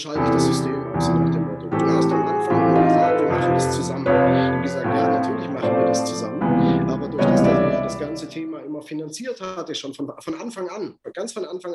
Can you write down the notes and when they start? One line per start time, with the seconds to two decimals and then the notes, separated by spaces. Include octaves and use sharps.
0.15 E2 C3 E3 G4 A4
0.94 E2 C3 E3
1.72 A2 E3 A3 C4 G4 A4
2.11 F#4 G#4
2.50 A2 E3 A3 C4 F4 G4
2.75 D#4 F4
3.02 A4 B4
3.28 F2 C3 F3
4.06 F2 C3 F3 B4 C#5
4.84 A2 F3 A3 C4
5.62 A2 F3 A3 C4 C5 D5
6.41 C#2 C3 E3 G3 B3
7.18 C#2 C3 E3 G3 B3 C#5 D#5
7.44 D5 E5